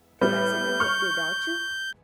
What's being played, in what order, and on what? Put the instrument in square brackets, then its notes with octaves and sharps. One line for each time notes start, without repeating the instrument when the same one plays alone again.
[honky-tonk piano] A2 G3 B3 [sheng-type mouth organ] G6
[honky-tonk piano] C#6 F6